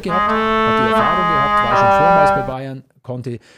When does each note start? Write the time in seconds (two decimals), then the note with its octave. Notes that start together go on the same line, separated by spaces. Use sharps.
0.09 G#3
0.28 A3
0.94 A3
1.00 G#3
1.72 G3